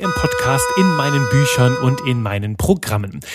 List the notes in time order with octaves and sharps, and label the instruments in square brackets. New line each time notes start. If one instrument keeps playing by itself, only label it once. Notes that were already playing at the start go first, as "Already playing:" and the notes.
[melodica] B4 D#6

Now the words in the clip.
im Podcast, in meinen Büchern und in meinen Programmen.